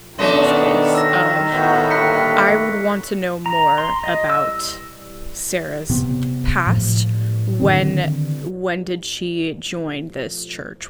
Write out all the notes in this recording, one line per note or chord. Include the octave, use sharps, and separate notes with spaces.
B2 D#3 A3 C#4 D4 D#5 C6
E6 A#6
A2 B3 F#4
G2 D3 A#3 F#6 B6 C#7
A#5
C6
D#5
E6
C3 B3
A2 F3
D3 D#3 C4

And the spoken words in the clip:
in this case of I would want to know more about Sarah's past. When when did she join this church?